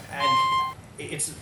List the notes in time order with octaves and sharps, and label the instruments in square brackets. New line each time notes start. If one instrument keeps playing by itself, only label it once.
[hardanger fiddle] C6